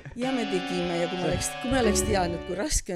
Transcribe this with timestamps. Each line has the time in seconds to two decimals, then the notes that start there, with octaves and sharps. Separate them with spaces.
0.23 C4 C#4 D5 F#5
1.16 C#5
1.83 C#2 D4 F#4 A#6